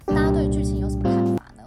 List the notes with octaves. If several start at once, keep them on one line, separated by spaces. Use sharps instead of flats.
C2 A#2 G3 D4 G4
A2 G3 C4 F4